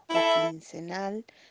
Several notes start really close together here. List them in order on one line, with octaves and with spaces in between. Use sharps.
E4 E5 A4